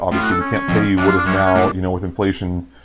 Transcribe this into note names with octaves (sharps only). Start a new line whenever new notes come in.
A2 F4
F#4
A4
C#4
F2
F#2 D4
F4
D4
F#2 C#4
D4
C#4
A2 D4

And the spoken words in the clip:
Obviously, we can't pay you what is now, you know, with inflation,